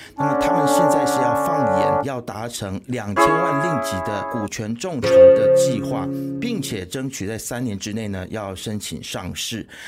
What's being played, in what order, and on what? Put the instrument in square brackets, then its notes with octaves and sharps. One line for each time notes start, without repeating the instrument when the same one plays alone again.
[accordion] D3 C#4 D4
[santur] C#4 E4 G#4 C#5
[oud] C#3 F3